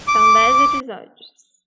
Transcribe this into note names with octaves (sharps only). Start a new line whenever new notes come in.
D6